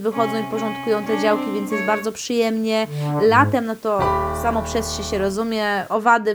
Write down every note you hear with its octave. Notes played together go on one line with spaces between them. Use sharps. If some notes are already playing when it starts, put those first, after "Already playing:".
C3 C#4
C#4
C#4 D4
C4
A3 C#5
D3
G#2
D#1 G4 B5